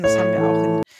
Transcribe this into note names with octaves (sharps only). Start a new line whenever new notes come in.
A2 C#5
E3 A3